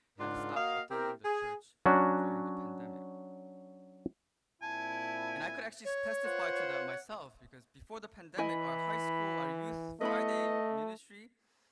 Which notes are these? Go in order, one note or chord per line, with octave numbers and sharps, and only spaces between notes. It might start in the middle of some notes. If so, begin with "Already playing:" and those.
G#2 C#3 D4 F4 A#4 F#5
A#3 F#4 D#5 F5
C4 E4 G4 A#4
G#4
F#3 C#4 D4 F#4
A#2 C4 E4 G#5 A5
C#5
F4 B4 C5 F#5
E3 E4 D#5 G#5 B5
A3 B3 E4 D#5 B5